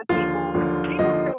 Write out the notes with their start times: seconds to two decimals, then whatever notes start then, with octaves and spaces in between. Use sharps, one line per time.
0.09 D#2 D3 F3 F4
0.54 D#2 D3 F3
0.99 D#2 D3 F3 D#5